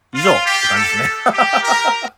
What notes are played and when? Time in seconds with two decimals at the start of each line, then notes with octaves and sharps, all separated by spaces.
0.14 F4
0.44 G4
0.73 A4
1.33 G4
1.62 A#4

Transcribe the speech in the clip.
以上って感じですね。